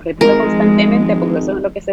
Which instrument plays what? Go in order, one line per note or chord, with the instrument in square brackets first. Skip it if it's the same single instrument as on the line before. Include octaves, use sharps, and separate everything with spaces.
[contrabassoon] G#1 [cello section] F3 G#3 [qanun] A#4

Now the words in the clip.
repito constantemente porque eso es lo que se